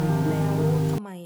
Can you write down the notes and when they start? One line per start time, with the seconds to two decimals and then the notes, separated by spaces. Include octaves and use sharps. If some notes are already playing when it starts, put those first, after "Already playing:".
Already playing: D#3 F3
0.09 C3
0.21 C3
0.25 D#3
0.41 C3
0.58 D#3
0.74 C3